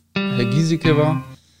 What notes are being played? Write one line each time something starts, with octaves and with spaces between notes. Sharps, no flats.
G3
C3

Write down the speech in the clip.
Herr Giesecke war